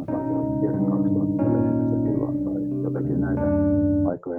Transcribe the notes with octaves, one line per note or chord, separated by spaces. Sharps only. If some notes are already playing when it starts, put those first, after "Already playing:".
Already playing: G#1
B2 C#4 D#4
C#2
G2
G#1
A#2 C#4 D#4
B1
C3 D4
C2
C3
D2
F#2 D4
G#1